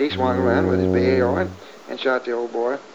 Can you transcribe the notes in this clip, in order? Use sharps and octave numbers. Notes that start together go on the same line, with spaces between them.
F#2